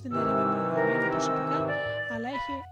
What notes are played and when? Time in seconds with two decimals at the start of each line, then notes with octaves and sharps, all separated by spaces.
0.11 C3 D#3 E3 E6
0.76 A#4
1.11 E6
1.67 D5
2.33 B5